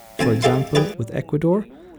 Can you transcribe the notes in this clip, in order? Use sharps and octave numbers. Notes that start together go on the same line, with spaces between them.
D2 C4 G#5 A5
G#2 G#3 G4 A4 F5 C6
G4 G#4 B4 D5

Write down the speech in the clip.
for example, with Ecuador,